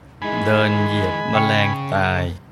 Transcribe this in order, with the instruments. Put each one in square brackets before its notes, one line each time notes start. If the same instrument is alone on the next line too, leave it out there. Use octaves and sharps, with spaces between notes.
[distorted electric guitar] D#3 E4 [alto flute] G#3 [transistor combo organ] G#5 B5
[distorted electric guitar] C#3 [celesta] G5 C#6 C#7